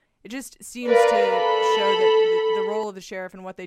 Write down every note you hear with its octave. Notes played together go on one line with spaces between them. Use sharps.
A#4 B4 D5 F5
A4 B5